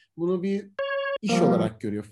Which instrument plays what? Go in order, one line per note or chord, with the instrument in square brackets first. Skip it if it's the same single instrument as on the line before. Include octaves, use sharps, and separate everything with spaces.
[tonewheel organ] C#5
[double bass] F3 G3 [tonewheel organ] A#3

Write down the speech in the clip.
bunu bir iş olarak görüyor.